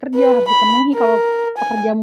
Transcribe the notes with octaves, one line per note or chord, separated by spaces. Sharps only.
B4
B5
A#4
G#5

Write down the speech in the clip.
kerja harus dipenuhi. Kalau pekerjamu